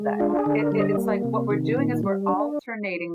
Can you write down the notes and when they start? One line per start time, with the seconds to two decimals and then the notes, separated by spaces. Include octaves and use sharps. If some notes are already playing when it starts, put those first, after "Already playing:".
Already playing: G#3
0.19 D4 F4
0.39 G#4
0.46 D3
0.59 A#4
0.72 G3
0.78 D#5
0.98 A#3
1.24 C3
1.50 D#3
1.77 A#2
2.03 G3
2.28 D4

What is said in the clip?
bed. It, it, it's like what we're doing is we're alternating